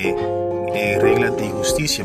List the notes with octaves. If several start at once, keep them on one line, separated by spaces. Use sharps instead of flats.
F3 G#4
F3
F3 G#4
G4
G#4
C4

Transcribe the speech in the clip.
é, é regra de justiça,